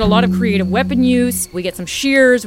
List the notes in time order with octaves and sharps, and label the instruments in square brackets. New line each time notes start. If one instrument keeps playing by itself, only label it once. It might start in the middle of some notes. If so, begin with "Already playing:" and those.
[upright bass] F2 F#3